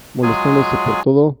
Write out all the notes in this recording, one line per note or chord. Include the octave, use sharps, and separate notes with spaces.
F#3 G#3 F4 G#4 G#5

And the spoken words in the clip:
molestándose por todo,